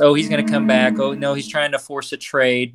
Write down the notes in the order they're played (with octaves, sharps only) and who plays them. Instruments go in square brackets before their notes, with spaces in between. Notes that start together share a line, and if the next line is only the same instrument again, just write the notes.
[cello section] G#3 A3 D#4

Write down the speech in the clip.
Oh, he's going to come back. Oh no, he's trying to force a trade.